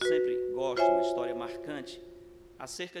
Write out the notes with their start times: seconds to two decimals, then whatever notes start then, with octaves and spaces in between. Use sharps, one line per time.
0.01 F#4 B4
0.77 F4 C5 C#5 E5 G#5